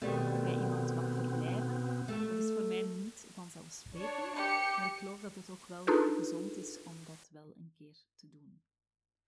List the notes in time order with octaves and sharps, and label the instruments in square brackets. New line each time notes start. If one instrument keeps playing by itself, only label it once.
[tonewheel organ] B2 B3 C4 [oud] D#3 G3 A3
[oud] A3 A4
[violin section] D4 C#5
[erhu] G4 [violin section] C#7
[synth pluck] D4 D#4 F4 G#4 A4 B4